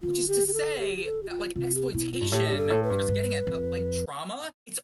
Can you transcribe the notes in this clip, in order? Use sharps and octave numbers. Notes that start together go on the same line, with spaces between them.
D3 F4
G4
G4
A4
G4
G4
A4
G4
F4
C3 F4
G4
B2 E4
F4
G2
A2 G4
G2 G4
A4
A2
B4
G2
G2
F2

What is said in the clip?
Which is to say that like exploitation, which is getting it, but like trauma, it's